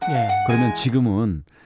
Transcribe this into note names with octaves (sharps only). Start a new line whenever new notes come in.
G2 F#5
F5
F#5
E3 G#3 G#5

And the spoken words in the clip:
예. 그러면 지금은